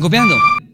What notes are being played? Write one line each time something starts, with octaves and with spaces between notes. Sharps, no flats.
D6